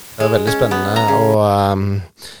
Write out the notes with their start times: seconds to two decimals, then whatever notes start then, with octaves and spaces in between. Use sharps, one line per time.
0.20 G#3
0.47 C#4
0.71 B3
0.96 A#5
1.08 C#3